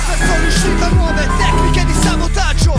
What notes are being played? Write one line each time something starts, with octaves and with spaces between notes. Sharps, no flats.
E2 C#3 F#3 G#6
G6
G#6
D#2 C#3 E3 G3
F2 D3 G3 G6
F#6
C6
B5
C#2 C3 F3 G#3 B5
G2 D#3 F#3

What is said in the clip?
Verso l'uscita nuove tecniche di sabotaggio.